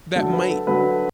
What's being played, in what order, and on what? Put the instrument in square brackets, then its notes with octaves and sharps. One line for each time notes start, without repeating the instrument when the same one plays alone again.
[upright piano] D3 F#3 A3 A4
B4
A4
D3 F#3 A3 B4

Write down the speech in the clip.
that might